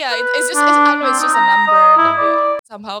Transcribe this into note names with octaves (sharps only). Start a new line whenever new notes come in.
B4
D4
C4
D#4
A#5
D#5
E4
D5